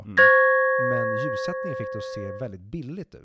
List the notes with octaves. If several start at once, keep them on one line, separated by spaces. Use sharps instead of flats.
C5 C#6 G#6 A#6